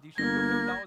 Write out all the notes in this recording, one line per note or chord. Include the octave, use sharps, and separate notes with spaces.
G1 A#3 G#6 A#6